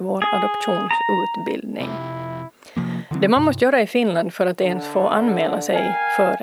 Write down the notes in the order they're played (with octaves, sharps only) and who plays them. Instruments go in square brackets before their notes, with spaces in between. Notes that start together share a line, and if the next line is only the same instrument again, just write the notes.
[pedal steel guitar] G#4
A#5
[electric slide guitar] F2 C3 G4 [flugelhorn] E4
[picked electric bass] C3 F3 A#3
D3 E3 F#3 C4
G2 C3
[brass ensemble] D3
A#4 F5 G5 G#5